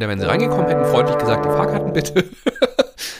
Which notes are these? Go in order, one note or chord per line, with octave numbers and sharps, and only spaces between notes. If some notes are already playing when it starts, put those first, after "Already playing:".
D3 B3
C#2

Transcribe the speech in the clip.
Da wären sie reingekommen, hätten freundlich gesagt, die Fahrkarten bitte.